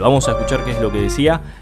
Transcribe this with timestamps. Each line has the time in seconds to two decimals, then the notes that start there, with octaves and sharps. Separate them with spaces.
0.23 F#1 A#2 G3 C#5 D5 D6 G6
0.79 F4